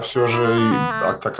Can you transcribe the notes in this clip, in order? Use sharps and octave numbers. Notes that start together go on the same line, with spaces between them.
G#4
E4
F4
D4
B3
A3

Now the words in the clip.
все же так